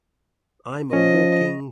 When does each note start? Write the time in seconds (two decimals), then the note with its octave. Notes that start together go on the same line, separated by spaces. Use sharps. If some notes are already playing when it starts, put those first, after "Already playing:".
0.93 F3 C#4 D#5